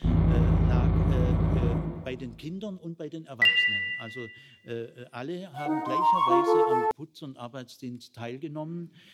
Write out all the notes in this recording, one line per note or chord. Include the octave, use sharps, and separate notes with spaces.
G#1 E2
B6 F7
F#5
D#4
C6
A#5
C#6
F4
A4
A4